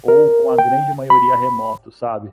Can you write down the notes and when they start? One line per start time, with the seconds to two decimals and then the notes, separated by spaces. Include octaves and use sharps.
0.08 A#4
0.58 G5
1.10 B5